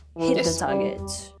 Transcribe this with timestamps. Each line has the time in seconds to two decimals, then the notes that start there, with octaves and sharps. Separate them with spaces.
0.17 E3
0.67 G3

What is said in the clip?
Hit the target.